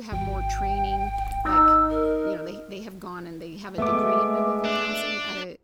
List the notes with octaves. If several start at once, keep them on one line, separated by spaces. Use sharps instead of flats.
G#1 G5
D#4 E6
A#4
G#3 A3 B3 E5 D6
D4